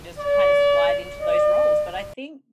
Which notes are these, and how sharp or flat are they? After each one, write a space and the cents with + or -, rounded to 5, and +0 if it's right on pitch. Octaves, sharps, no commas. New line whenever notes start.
D5 -40
D5 +40